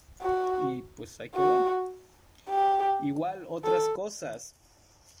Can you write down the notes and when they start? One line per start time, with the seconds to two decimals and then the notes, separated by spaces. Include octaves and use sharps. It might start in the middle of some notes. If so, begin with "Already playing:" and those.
0.22 F#4
1.35 F#4
2.50 G4
3.64 A4